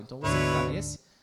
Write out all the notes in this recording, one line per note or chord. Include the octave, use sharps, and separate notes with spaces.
D2 G#2 B2 D3 E4 B4 C#5